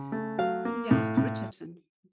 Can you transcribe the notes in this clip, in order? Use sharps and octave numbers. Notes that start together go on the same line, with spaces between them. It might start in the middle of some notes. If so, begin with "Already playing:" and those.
Already playing: C#3
A3
F#3 F5
A#3
A2
A2